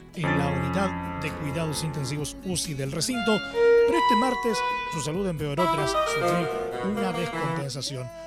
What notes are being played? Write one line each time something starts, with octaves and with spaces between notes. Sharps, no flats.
F2 C#4 A6
F5
A#4
B5
B4
E4
G4
D#5
A#4
F3
F#2
B2
A#3
A#3
E3